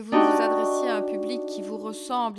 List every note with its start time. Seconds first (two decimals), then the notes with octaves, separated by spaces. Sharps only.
0.12 D4 D#4 F#4 G4 C#6